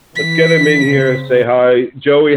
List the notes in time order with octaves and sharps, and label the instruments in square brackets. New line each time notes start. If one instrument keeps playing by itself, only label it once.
[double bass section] E3 [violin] B6
[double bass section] C#3 C4